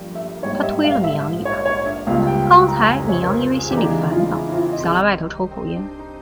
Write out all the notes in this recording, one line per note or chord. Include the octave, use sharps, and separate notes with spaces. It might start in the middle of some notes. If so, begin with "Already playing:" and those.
Already playing: G2 F3
E5
G#2 G3 C#5
E5
F5
E5
C#5
C#5
E5
C#2 C#3 G3 F5
G5
A#5
G#5
C#5
A#4
C5
G#4
E2 C#3 E3 G#3 G4
E4
F4
E4
E4
F4
G#4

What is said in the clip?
他推了米阳一把。刚才米阳因为心里烦躁，想来外头抽口烟，